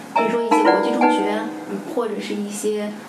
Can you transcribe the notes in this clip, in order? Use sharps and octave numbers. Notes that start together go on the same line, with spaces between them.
A#4 D#5 E5 G#5 A#5
D#4 A#4 F5 G#5 B5
E4 F4 B4 D5 F#5
D#4 B4 D#5 F#5 G#5